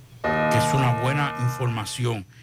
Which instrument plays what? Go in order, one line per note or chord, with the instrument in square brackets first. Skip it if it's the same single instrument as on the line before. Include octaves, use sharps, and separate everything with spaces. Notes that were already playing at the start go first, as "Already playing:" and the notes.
[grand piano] D#2 D#5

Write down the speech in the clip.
que es una buena información